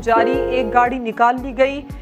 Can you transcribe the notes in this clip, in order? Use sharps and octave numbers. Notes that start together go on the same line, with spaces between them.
F4 G#4 A#4 C5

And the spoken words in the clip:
جاری۔ ایک گاڑی نکال لی گئی۔